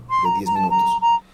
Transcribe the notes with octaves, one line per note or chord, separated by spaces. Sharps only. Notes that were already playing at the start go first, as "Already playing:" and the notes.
C6
A#5
A#5
A5
A#5
A#5